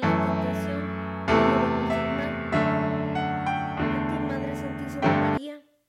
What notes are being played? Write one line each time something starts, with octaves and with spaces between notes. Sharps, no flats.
F#2 E3 A3 A4
E2 C3 E3 A3 A4
E5
F#2 D3 A3 E5
F#5
G5
E2 D3 A3
G2 D3 A3 G5